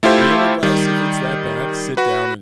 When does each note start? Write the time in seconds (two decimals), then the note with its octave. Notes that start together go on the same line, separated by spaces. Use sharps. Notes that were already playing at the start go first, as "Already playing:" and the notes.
0.03 A3 E4 F4 G4 C5
0.63 D#3 G3
1.97 F#4 B4